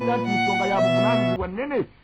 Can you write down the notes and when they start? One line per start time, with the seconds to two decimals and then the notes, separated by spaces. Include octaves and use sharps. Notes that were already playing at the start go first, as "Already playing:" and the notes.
Already playing: A#2 B4
0.26 F#5
0.76 B2 E5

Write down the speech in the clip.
nti nsonga ya buvunanyizibwa nnene.